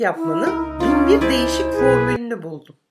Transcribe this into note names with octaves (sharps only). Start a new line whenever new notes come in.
E4
C#2 D#4 A#4
C#4 F4 D5
E4 C5 D5 G#5
B1 G#4 B4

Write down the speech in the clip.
yapmanın binbir değişik formülünü buldum.